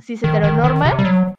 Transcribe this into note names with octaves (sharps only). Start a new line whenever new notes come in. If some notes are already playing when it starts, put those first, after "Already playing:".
D#3
D#3
D#3
C3
G3
F#3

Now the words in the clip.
cis heteronorma,